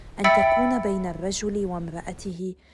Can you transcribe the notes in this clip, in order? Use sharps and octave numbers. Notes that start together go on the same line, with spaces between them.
E5 G5 B5 E6 A6 C#7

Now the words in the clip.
أن تكون بين الرجل وامرأته